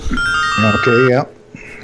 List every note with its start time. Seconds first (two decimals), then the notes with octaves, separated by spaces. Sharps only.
0.17 F6
0.26 G6
0.34 D#6
0.43 A#6
0.52 D6